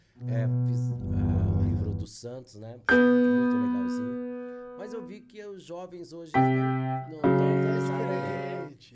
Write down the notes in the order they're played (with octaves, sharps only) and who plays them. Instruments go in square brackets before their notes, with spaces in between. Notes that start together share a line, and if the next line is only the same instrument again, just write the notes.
[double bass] B2
G1 E2
[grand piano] B3 G6
[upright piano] C3 G5 B6
C#3 F#3